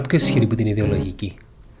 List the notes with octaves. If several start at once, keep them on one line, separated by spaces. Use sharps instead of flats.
C3 D#3 G3 C#4
D#2 C#3 G#3